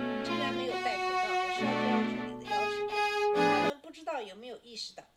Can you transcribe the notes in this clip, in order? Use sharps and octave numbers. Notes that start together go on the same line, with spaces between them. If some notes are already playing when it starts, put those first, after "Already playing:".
Already playing: B2 A3 C#4
F4
F#4
B2 A3 D4
G#4
G#4
A2 F3 B3 D4 G#4